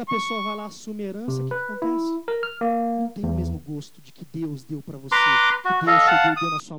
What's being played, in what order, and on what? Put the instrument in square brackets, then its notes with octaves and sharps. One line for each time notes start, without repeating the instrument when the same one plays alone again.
[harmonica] C#6
[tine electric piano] C3
B4
E4
A#4
F6
A#3
E2
[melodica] B4 A#5 C6 D6
F#4
A4 D#5 F5
F5 F#5 A5
D#6